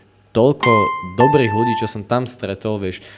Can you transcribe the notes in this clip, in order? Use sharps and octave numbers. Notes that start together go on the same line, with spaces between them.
C6
A5